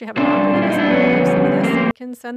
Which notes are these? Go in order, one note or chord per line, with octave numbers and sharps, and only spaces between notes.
A#2 C4 D4
G3
A#2 F4
E4
G3 D#4
D4 E4
F2 B3 C#4
D3
G3
F2
A2 A#3 C4